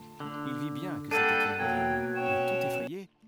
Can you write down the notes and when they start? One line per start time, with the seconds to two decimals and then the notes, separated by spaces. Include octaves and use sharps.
0.20 D3
1.11 G3 A#3 D4 A4 F#5 A5 D#7
1.59 B2 F#3 A#3 G5 G#6
2.15 C#4 C#5 G5 E7